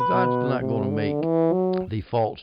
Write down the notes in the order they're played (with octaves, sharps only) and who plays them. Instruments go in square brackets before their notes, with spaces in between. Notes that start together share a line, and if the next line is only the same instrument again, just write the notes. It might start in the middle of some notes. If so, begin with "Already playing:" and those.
Already playing: [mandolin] B4
[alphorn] B2
C3
D3
E3
F#3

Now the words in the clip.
God's not going to make the false